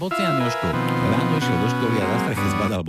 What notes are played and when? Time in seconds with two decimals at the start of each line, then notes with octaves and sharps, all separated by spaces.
0.11 E4 F4 E5 F5
0.40 A#4 B4 E5 F5 G#5
0.73 B2 D#3 F3 B3 C4
1.42 B2 B3 C#4 F#4
2.01 F#3 G#3 A#3 C4
2.37 G2 B3 D4 C#5 D#6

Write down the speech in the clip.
bocian, Joško. Ráno išiel do školy a na streche zbadal